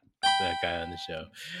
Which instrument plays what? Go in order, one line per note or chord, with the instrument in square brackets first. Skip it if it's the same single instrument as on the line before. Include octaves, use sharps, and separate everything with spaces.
[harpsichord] G5 B5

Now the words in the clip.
that guy on the show.